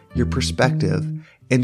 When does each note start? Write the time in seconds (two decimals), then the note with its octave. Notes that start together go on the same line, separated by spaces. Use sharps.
0.15 E2
0.63 D#3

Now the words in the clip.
your perspective and